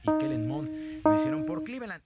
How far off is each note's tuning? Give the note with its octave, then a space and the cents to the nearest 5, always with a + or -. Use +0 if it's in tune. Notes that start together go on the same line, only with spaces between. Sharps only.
D#4 +0
D#4 +0